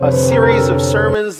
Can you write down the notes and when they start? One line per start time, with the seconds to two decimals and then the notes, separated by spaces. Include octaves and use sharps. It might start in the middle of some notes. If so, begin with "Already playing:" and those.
Already playing: F1 F2 D3 C5 C#5
0.11 B4
0.32 A#4
0.42 A#4
0.50 A4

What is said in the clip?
a, series of sermons